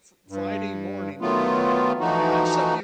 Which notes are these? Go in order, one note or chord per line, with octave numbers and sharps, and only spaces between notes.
G2
D#3 F#3 A3 B3 F4
E3 F3 A3 D#4 F#4